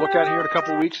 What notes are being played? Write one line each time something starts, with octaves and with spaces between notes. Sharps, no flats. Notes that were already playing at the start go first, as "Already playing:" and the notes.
Already playing: G4
D#5
G4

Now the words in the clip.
look at here in a couple of weeks,